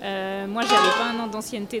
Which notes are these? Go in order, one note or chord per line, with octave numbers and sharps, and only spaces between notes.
G4
G#4
C#5
C5
A4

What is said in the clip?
moi, j'avais pas un an d'ancienneté